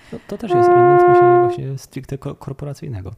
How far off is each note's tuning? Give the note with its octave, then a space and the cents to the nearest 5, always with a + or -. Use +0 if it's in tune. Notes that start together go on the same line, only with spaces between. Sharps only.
F4 +25